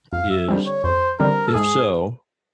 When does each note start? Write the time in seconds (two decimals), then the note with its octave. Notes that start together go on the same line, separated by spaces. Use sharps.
0.13 F2 F5
0.30 E5
0.48 D3 G3 C4
0.66 C#5
0.84 F2 C5
1.20 D3 G3 C4 A#4
1.48 A4
1.55 G#2 G#4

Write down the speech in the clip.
is if so,